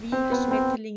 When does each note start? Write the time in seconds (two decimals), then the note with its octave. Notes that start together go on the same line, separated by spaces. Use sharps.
0.12 C4
0.32 B3
0.51 C4